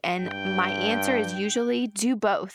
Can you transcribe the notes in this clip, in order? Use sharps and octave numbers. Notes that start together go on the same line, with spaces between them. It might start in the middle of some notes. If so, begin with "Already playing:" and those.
G2 G5